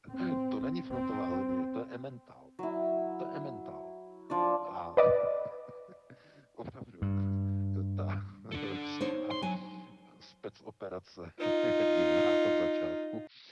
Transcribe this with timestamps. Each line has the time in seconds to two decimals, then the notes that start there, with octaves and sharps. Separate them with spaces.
0.11 C4
0.92 C4
2.59 F#3 E4
4.30 F3 D4 D5
4.97 B4 D5 D#5
7.02 G2
8.52 D4 A4
9.01 D#4 C5 C#5
9.31 C6
9.42 F#3 G#5
11.39 D#4 F4